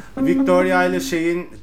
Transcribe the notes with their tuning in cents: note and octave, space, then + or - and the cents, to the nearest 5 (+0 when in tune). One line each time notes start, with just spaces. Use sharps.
C4 +45